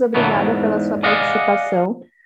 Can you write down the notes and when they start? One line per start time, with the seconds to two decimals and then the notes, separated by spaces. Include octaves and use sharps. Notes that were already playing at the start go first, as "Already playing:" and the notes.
0.14 A#2 D3 E3 F#3 A3 B3
0.34 E2 G#2
1.03 G#4 D5 D#5 F5 F#5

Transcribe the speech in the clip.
Obrigada pela sua participação.